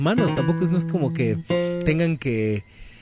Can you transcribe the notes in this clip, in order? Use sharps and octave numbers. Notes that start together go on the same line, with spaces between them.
E3
D#3
E3
F3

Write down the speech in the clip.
manos. Tampoco es, no es como que tengan que,